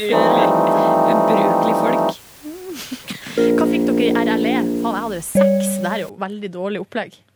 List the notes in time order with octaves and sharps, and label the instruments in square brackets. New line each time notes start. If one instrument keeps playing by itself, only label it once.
[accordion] E3 F3 G3 A3 C4 D#4
[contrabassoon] A#1 [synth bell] A#4
[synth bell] G3 C#5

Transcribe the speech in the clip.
før helvete. Ubrukelige folk. Hva fikk dere i RLE? Faen, jeg hadde jo seks. Det her er jo veldig dårlig opplegg.